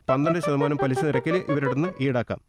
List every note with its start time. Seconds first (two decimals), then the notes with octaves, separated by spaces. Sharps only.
0.09 E5
0.26 E5
0.43 D5
0.61 A#4
0.79 G4
0.96 G4
1.14 A#4
1.31 D5
1.49 C#5
1.66 B4
1.84 C#5